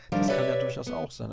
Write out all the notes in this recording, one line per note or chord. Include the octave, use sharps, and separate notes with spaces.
D#3 F3 G3 D4 A#4
G4 G#4 B4 C#5 D5 E5
B3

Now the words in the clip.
Das kann ja durchaus auch sein.